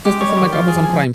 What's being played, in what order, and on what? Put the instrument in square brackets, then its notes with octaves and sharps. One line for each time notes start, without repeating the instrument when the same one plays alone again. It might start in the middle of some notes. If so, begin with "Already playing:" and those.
[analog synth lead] G#3 [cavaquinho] G4
[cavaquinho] C#5
[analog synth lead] G3
[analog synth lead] D#3 [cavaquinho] G4
[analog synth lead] F3 [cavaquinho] F4
[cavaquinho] G#4
[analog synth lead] F3
[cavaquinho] G#5
[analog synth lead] F3